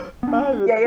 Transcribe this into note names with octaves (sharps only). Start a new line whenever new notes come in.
B3 D4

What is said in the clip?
Ai, e aí Deus.